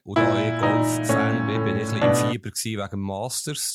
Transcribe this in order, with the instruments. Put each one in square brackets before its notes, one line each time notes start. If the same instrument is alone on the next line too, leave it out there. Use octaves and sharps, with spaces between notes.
[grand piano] A#2 E4
A#2 D#4
A2 C#4
A2
B2 D4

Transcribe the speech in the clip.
Und da ich Golf-Fan bin, bin ich ein bisschen im Fieber gewesen wegen Masters.